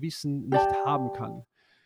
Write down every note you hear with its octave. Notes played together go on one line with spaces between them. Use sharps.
G4 D5 A5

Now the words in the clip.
Wissen nicht haben kann.